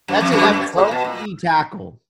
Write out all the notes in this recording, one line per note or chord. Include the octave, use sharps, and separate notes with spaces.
F#2
F2
F#2
A#2
B2
A#2